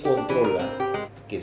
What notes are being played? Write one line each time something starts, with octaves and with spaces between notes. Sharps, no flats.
G4
D4
E3
A#4
C4
G4
G#3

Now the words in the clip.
controla que